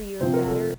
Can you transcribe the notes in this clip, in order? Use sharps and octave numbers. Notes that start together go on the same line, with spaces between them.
C3 F3 C4 C5
A#4
A4